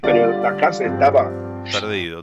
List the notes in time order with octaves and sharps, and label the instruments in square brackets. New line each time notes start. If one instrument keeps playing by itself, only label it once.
[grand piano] D3 G3 D4 F4 D5
G2 F3 C4